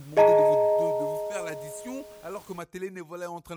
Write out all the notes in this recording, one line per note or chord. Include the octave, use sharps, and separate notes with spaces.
G#4 D#5 A5 A#5